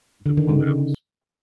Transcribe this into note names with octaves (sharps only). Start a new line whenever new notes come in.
D3
D#3
C#3